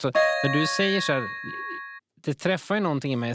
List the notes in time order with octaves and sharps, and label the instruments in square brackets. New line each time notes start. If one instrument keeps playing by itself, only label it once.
[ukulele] C#5 D#5 F5 [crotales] C#6 G#6 A#6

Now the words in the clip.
Så när du säger så här, det träffar ju någonting i mig.